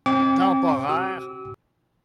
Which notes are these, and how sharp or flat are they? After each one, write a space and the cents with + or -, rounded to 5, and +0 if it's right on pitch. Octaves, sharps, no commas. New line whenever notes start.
C4 +40 G5 +25 D6 -30
F#4 +40 E6 -25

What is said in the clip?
temporaire